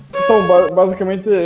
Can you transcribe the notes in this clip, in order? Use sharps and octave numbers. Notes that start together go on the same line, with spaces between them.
C#5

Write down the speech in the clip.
então, ba- basicamente,